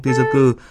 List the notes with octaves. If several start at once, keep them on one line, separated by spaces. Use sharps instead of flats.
A4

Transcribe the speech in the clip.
tin dân cư,